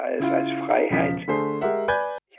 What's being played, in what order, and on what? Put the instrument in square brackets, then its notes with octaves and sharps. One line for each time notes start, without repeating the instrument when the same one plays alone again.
[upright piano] C#3 E4 F4
D#4 G#4 F5
E1 C#3 F3 B6
D3 A3 G#4 C5 C7
G#3 G4 A#4 E5 F#5
B4 D5 G#5 B5 G6 G#6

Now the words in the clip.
alles als Freiheit? Ich